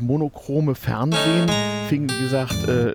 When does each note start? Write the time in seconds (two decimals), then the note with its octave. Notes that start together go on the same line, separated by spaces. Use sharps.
1.12 A3 C#4 D#4
1.48 A2 G#3 A#5
2.09 G4
2.50 G#1 E2 D5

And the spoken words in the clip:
monochrome Fernsehen fing, wie gesagt, äh,